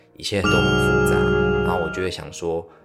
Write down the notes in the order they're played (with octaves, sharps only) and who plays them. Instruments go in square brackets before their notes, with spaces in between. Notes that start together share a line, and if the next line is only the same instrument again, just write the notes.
[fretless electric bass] C2 G#2 [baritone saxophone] F#3 [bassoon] G#4 [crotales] D6 F6 F7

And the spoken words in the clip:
一切都很复杂。然后我就会想说，